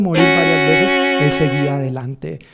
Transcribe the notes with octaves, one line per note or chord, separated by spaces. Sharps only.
C#4 F#4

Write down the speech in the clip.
morir varias veces, él seguía adelante,